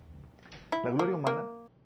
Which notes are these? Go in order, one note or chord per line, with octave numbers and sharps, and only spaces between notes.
E4
A#3
A#3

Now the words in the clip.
La gloria humana